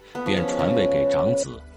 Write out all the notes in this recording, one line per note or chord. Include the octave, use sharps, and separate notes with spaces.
B3
F3
C#4
G#3
C#3